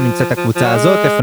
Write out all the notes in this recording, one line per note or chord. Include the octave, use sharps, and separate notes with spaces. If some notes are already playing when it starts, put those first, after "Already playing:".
Already playing: F3
F3
F3
F#3
G#3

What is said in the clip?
נמצאת הקבוצה הזאת איפה